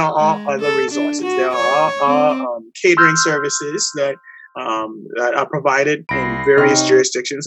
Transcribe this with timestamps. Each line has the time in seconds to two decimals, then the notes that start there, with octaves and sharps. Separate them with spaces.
0.20 G#3
0.60 A4
0.92 D4
1.22 F#4
1.56 C#5
2.07 C4
2.97 C6 E6 F6 G6
6.09 C2 B5 A#6 C7 D7
6.57 C3 C4 D#4 C#5 D#5 F6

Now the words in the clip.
are other resources. There are, are um, catering services that um, that are provided in various jurisdictions.